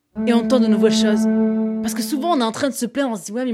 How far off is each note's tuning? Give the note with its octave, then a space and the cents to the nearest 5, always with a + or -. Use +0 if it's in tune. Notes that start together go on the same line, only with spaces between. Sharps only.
F#3 +0 A3 +0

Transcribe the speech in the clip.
et on tente de nouvelles choses. Parce que souvent on est en train de se plaindre, on se dit ouais mais